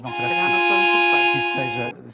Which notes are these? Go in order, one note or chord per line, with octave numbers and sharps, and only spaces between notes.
F4 G#5